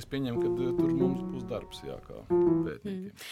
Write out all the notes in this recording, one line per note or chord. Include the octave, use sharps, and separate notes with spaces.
F3
F3
E3
F#3
F3
E3